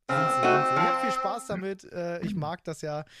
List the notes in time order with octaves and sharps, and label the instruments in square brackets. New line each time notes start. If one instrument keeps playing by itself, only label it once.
[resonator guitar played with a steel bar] C#3 [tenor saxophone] C4
[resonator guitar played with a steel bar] A3 D#4 F#4
F3